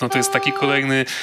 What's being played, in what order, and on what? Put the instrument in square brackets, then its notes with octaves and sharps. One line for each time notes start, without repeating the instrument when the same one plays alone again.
[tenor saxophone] G4